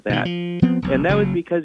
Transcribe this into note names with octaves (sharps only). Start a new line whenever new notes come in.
B2 D#3
F3
F3 B3 C4
F1 B1
F#1 C#3 F#3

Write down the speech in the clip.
that. And that was because